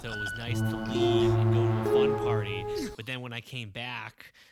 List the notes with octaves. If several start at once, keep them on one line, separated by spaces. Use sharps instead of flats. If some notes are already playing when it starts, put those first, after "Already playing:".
F#6
A2
F4
G#4